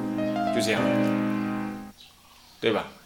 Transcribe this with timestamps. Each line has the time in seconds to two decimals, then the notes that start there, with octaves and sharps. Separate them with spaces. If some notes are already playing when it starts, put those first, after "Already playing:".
Already playing: B2 G#3 C4 D#4
0.18 D#5
0.36 F5
0.47 E5
0.77 B2 G#3 C4 D#4 D5